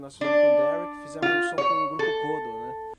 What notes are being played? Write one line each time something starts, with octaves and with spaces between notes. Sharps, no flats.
D4
F4
C#5
A4